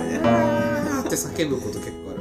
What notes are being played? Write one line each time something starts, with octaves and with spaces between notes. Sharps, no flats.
A#2